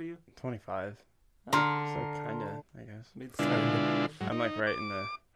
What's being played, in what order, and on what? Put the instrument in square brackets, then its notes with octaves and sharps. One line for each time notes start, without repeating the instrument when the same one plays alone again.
[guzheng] D3 [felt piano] A#5 C6 F6
[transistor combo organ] B2 D3 G#3 D4 E4 F4
G#2 F#3
D#4
D6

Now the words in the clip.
are you? 25. Oh, So kinda, I guess. mid Kinda. I'm like right in the,